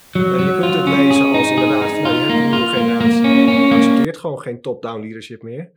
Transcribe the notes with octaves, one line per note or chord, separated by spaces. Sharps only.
F#3
F#3
F4
C#4
G#4
D#4
G#4
D#4
F4
A#3
F4
A#3
A#3
C#4
C#4
A#3